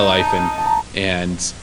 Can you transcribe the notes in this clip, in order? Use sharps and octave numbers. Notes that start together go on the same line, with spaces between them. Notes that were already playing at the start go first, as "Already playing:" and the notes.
Already playing: D#4
A5
A5
A#5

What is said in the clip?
life, and and